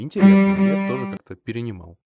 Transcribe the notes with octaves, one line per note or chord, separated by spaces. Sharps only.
G3
G3